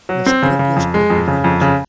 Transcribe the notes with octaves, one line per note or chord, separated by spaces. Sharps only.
F#3
C4
C#3
C#3
F2
G#3
F2
C#3
F2
C#3